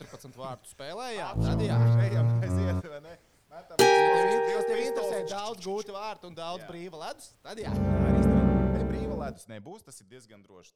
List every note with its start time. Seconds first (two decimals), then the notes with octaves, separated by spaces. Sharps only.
1.34 A1
1.65 A#2
2.09 A#2
2.46 F#2
3.79 G4 A#4 G#5
7.62 F#1 C2 F#2 C3 G3 A3